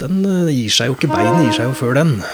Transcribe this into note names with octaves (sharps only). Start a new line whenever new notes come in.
D#4
F4
C5
D#4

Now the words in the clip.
Den eh, gir seg jo ikke. Beinet gir seg jo før den.